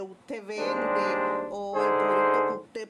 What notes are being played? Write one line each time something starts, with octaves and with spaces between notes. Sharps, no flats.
D#2 G3 G#3 D4 C5
D3 D#4 G#4 C5